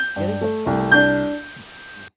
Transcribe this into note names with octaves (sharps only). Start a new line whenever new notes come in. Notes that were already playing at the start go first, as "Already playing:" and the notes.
Already playing: G6
G2
A3
C2
D4 G6